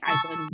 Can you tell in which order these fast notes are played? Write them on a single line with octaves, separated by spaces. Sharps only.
C#6 A5 E6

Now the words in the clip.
i don't